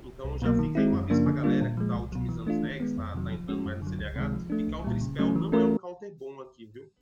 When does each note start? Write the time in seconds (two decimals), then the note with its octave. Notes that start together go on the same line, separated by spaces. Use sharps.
0.24 C2
0.42 B2 F#3 A#3
0.59 D#3
0.75 G#3 C4 E4
0.93 F#2
1.10 C#3 F3 A#3 D4
1.26 D3
1.44 G3 A#3 D4 F4
1.61 A#2
1.77 F3 G#3
1.94 C2
2.12 B2 F#3
2.29 E3
2.47 A3 D4 F4
2.63 D#3
2.80 G#3 B3
2.98 F2
3.14 C3 D#3 F#3
3.32 F3
3.49 G#3 C#4 F#4
3.66 F#2
3.82 D3 F#3
3.99 C#2
4.16 C3 D#3 G#3
4.33 F3
4.50 A3 D4
4.67 C2
4.84 A#2 G3
5.01 C#3
5.19 F#3 A3 C#4
5.36 E3
5.52 A3 C#4 F4 A#4